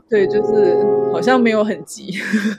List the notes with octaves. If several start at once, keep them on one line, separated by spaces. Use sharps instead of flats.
A1 C3 F#4 G#4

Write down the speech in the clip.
对，就是好像没有很急。